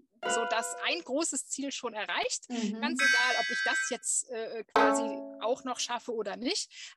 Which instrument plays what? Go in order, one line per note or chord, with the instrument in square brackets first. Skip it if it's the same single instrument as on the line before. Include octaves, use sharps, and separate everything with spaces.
[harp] B4 F5
[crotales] E6 G6 G#6 B6 C#7 D#7
[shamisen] A3 C#4 A4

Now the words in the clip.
so dass ein großes Ziel schon erreicht. Mhm. Ganz egal, ob ich das jetzt äh, quasi auch noch schaffe oder nicht.